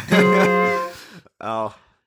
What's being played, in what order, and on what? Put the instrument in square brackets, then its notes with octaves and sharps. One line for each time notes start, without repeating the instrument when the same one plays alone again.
[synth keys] F#3 [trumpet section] F4 C5 [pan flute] G#4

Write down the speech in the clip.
Ja.